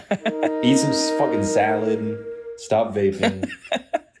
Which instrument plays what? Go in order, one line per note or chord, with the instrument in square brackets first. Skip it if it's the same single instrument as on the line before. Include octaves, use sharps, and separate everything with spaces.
[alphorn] D#4 [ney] A#4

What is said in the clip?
Eat some fucking salad. Stop vaping.